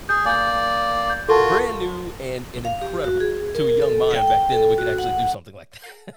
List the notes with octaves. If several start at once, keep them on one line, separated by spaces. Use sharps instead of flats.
G#4 G6
A#3 D5 G#5 G6
G6
F4 F#4 A4 A#4 A5
F5
G4
F#4
G#4
A#4
A4
G5
G5
A4
F#4
F#5